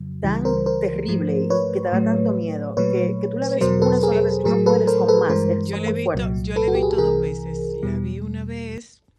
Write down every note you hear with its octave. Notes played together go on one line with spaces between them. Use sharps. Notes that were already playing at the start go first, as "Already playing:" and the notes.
Already playing: F2 C#3 F#3
C#2 C#3 E3 G3
A#4 C5
A#4 C5
G#2 F3 A3
B4 C#5
A2 F#3 A3
A#2 F#3 A3 B4 C#5
E2 B2 F#3 A#4 C5
A4 B4
G#4 A#4
A2 F#3 A3 G#4 A#4
A4 B4
A#4 C5
A4 B4
G2 E3 G#3 A#4 C5
C2 A#2 F#3
A4 B4
F#4
G4
G#4
A4
C2 C3 E3 G#4 A#4
E2 B2 G3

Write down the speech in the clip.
tan terrible y que te da tanto miedo que, que tú la ves Sí, una sola sí, vez, tú no puedes con más. Es, Yo he muy visto, fuertes. yo la he visto dos veces. La vi una vez